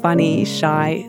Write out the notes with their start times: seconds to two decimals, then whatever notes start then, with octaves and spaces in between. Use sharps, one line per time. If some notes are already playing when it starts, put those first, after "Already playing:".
0.05 C#5
0.15 C#3 G#3 D5